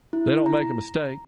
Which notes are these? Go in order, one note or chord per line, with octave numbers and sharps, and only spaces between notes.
E4
A#5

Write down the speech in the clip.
they don't make a mistake.